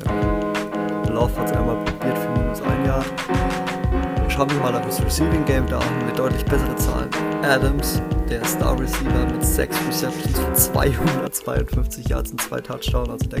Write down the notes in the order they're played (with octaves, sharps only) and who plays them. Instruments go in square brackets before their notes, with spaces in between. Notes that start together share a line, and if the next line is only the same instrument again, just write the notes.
[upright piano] G#2 E3 G#3 D#4
G#2 E3 G#3 D#4
G#2 E3 G#3 D#4
G#2 E3 G#3 D#4
E2 C#3 F#3 C4 F#4
E2 C#3 F#3 C4 F#4
E2 C#3 F#3 C4 F#4
E2 C#3 F#3 C4 F#4
E2 D#3 G#3
E2 D#3 G#3
E2 D#3 G#3
E2 D#3 G#3
E2 D#3 F#3
E2 D#3 F#3
E2 D#3 F#3
E2 D#3 F#3
C2 C3 F#3 C4 E4
C2 C3 F#3 C4 E4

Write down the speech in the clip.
Love hat es einmal probiert für minus 1 Yard. Schauen wir mal auf das Receiving Game, da haben wir deutlich bessere Zahlen. Adams, der Star Receiver mit 6 Receptions für 252 Yards und 2 Touchdowns, also der